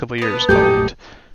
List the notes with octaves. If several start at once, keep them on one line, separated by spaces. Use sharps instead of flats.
B3 A5
A#1 F#2 A3 D#4 G4 A4 D6 G6